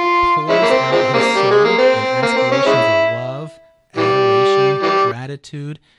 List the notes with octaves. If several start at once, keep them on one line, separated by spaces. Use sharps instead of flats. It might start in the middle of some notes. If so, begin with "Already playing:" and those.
Already playing: F4
G#3 C#4 E4
A#3
C4
F3 G#3 C4
C#3 G3 A#3
G3
G#3
A#3
C4
A#3
C4
C#4
G#3 C#4 E4
E3 G3
E3 G3